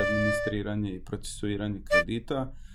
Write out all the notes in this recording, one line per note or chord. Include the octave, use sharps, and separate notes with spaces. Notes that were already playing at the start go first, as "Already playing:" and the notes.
Already playing: D5
D5